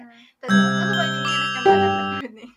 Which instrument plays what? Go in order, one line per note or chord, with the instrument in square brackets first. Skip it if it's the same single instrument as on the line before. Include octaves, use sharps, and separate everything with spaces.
[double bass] C3 [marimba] G3 [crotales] E6 G6 G#6
[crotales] G7
D6 E6 F7
[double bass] G2 [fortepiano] G4